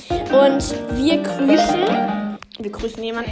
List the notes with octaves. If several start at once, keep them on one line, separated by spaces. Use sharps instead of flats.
D#3 F4
G#4
G#3 C4 D#4 G4
F4
D#3
A#3 D4
D#3
G3 D4
F3 A#4
C5
G#3 D#4 D#5
F5
D#3 G5
G5
G3 A#3 D4
G5
G#3